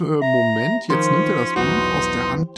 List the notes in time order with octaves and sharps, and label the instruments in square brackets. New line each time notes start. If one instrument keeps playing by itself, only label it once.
[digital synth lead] E5 [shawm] A#5
[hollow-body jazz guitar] D#3 [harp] F3 D#4 C5 [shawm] C#4 [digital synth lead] C6
[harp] B1 E2 B3 [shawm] D#4 [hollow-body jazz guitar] F#4